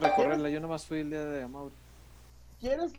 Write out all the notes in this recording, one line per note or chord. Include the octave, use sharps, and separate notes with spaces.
D5 G5